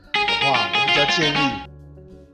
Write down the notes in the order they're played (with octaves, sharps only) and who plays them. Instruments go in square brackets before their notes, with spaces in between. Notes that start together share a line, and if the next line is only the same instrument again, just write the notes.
[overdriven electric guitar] G#4
A#4
G#4
F4
G#4
F4
G#4
F4
D#4
C#4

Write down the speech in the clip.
的话，我比较建议。